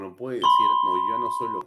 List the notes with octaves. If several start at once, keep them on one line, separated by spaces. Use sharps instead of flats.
B5 C6 G7